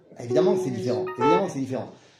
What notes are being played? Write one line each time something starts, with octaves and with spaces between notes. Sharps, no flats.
F#4
A#5 D#6
G4 A4 B4